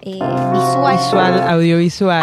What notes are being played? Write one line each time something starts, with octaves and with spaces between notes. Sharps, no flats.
C3 F4
F#4
F3
F#4
C3 F4 A4